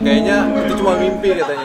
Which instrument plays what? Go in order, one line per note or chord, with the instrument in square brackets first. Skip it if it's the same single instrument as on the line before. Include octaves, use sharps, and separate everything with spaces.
[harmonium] G#3 [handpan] A3 C#4